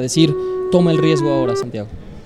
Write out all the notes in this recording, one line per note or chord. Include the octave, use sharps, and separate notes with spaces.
F#4
F#4
E4
G4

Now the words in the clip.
decir, toma el riesgo ahora, Santiago?